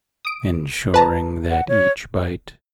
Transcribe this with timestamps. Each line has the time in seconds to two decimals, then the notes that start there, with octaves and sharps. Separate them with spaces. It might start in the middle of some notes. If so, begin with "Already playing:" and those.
0.25 D#6 D7
0.94 B4 A5 A#5
1.50 F#5
1.68 C#5